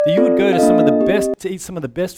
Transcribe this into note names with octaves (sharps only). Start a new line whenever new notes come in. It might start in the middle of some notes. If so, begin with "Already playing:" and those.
Already playing: D5
C4 F4 A4
F5
A#3 D4 F4 A4 D#5
C4 G4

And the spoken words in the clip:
That you would go to some of the best, to eat some of the best